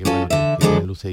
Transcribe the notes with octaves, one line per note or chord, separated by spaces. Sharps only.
C#4 F4 A4
D3 E5
D3 D#3 F3 G#3 D4 A4